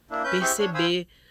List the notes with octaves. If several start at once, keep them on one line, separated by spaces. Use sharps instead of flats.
A#3 D4 E4
C#4 B4 G6
C4 E4 G4 G#4 C#6 G6
D4 C#5
C5 F5 G#5 B5 D#6 E6